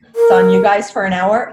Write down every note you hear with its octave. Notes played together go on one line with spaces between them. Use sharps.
A#4